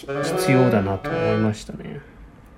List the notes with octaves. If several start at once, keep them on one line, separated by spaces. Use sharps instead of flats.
C#3
D3
E3
F#3
D3
E3